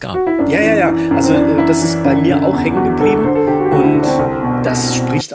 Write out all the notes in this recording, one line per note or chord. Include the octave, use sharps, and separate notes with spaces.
F#4
E4
F#2 D4
E3
E3
F#2
C4
E3 D4
E3 E4
E3
F#2
D3
E2
E2 F#4
D3 A4
D3 C5
A4
D3 G4
F#4
G4
D2 F#4
E4
D3
D4
C4
C2
B2
B2
B2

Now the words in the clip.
gab. Ja, ja, ja. Also äh, das ist bei mir auch hängen geblieben und das spricht